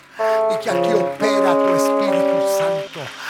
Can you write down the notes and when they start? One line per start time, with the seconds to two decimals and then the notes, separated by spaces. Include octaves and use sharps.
0.19 A3
0.69 C#3 F3
1.21 G#3 C#4
2.07 G3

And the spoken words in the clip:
y que aquí opera tu Espíritu Santo.